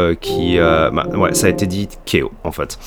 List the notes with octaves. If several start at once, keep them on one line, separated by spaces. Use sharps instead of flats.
G#2 F3 G4
F4
D#2 C#3 F3